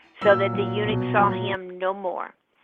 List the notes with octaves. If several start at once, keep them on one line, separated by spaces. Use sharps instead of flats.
A#2 F#3 E6
A#2 F#3
B2 F#3
A#2 F#3